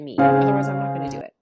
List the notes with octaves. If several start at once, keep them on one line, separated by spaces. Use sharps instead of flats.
C#3 G#4 C5 F5